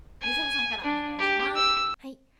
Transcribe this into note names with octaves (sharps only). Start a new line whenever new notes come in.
G#5
D4
G4
E6